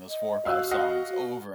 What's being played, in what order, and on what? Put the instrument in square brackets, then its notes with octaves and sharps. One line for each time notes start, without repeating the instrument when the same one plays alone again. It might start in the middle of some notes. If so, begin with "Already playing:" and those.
[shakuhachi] D#5
[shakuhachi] F#4 [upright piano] F5 E6 F#6
[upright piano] D#5 F5 F#5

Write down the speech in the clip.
those four or five songs over